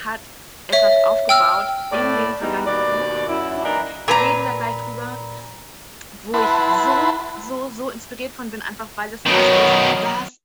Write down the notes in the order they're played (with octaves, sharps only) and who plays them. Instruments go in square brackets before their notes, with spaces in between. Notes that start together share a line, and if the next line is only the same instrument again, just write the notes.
[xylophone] C#5 E5
G5 E6 F6
[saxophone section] A2 D5
E2 E3 G3 D#4
D#2 B2 D5
F#2 E4
E3 A#3 D4 D#4
[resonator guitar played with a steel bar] A#2 B4 A#5
[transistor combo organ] E4 B4 F#5 A5 B5 C6
[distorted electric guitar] B2 D#3 [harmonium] F#3